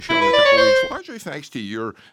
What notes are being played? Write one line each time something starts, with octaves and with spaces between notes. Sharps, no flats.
E4
B4
D5
C#5
C5